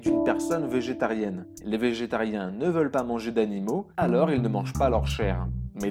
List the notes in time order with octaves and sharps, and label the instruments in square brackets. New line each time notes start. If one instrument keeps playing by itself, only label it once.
[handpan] D4 E4
[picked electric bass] F3
C3
D2
C#2
B1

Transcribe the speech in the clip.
d'une personne végétarienne. Les végétariens ne veulent pas manger d'animaux, alors ils ne mangent pas leur chair. Mais